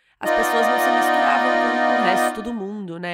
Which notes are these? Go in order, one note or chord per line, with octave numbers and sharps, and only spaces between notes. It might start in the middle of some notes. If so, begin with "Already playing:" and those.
B3 D#4 F4 D5 D#5